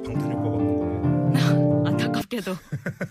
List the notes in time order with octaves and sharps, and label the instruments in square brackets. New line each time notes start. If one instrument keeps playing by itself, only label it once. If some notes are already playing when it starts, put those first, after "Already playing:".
Already playing: [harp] A3 C4 G4
D3 G3 D4 F4
A2
G3 D4 G4
F2
C3 E3 A#3 D4
D3
G3 D4
A2
G3 A#3 D4 F4